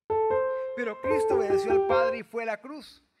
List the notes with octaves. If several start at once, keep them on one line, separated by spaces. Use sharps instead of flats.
A4
C5
C5
A4
G4
G4
G4
C5